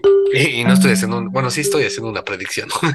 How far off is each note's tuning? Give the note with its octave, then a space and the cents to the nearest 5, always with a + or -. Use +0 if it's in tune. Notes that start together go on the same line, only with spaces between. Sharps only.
G4 +15
F#3 +35
G4 +30